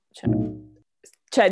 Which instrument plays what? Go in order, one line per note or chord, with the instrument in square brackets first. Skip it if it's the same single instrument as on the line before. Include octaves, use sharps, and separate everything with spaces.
[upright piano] B1 A2 F#3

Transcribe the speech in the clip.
cioè, cioè